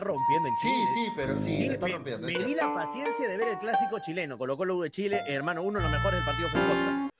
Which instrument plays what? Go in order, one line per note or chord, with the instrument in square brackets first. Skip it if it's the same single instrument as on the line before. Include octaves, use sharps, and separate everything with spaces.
[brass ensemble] A#5
G#1
[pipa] B4
D3
A#4
F#4
G5
[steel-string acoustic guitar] F5
[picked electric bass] A#1 [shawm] A4
[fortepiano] F3 G3 [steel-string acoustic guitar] C#4 [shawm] F4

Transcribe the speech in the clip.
rompiendo en Sí, Chile. sí, pero sí, Sí, la está me, rompiendo. di la paciencia de ver el clásico chileno, colocó la U de Chile, hermano, uno de los mejores del partido fue Costa.